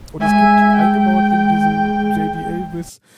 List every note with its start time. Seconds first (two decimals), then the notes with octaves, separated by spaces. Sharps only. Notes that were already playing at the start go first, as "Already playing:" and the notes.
0.20 G#3 E5 G#5
0.76 G5